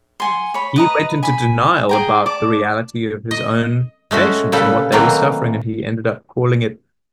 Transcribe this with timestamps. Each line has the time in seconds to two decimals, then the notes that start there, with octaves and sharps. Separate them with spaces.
0.20 F#5 G#5 C6
0.54 C#5 B5
0.76 B4 D#5 A#5
1.23 G#5 B5
1.89 G#4 G5 A#5
2.26 D5 A5 D6
3.31 D#5
4.11 G#3 A3 C#4 F#4
4.52 A#2 C#3 G3 A4 B4
4.92 D#3 E3 F#3 A3 A#3 C4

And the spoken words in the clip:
mm-hmm. he went into denial about the reality of his own patients and what they were suffering, and he ended up calling it,